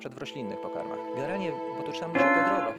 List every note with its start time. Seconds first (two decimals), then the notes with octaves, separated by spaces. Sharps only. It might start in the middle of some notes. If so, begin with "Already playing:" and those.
0.24 E4 A4 B4
2.15 C#4 D4 F4 C#5 E6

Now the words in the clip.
przykład w roślinnych pokarmach. Generalnie, bo tu trzeba mówić o podrobach